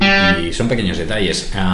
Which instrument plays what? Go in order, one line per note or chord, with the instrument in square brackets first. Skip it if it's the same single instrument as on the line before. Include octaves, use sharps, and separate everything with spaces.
[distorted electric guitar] G3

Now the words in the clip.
Y son pequeños detalles.